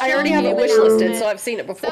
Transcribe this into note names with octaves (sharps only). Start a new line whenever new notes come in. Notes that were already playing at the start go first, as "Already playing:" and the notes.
Already playing: G5
G3 D4 F4
D5
C5
A4
A3 F4 C5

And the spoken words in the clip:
I already have it game wish listed, so I've seen it before.